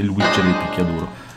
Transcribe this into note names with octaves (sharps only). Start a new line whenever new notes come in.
G#3 D4 G#4 C5 D#5